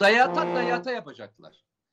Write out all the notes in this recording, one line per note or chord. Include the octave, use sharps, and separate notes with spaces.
E2 A#2 F3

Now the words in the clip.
dayata dayata yapacaklar.